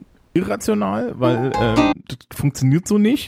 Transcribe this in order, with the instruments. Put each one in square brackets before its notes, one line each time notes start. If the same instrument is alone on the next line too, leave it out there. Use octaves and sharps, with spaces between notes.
[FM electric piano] E4 A5
G5
[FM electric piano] G#1 G#5 [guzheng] C5
[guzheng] D4 D#4 G4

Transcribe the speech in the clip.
irrational, weil ähm, das funktioniert so nicht.